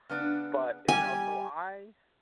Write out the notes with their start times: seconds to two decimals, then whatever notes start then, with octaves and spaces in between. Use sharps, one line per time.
0.10 C#3 B3 D4
0.88 G3 G4 G#5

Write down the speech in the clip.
but you know, so I,